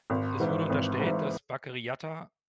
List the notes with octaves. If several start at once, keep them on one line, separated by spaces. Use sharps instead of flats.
G#1
G#2 E3
G#1
G#2 E3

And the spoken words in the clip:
es wurde unterstellt, dass Bakary Yatta